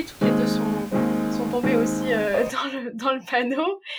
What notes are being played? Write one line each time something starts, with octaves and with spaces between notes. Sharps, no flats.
D#2 D#3 G#3 C4
D#2 D#3 G#3 C4
D#2 D#3 G#3 C4
C5 D#5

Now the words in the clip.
Et toutes les deux sont sont tombées aussi euh, dans le dans le panneau.